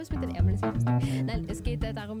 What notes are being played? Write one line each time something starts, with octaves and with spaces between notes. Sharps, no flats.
F#2
F2
F#2
G2
A2
A#2
B2
C#3
C3
E3
E3
D3
C#3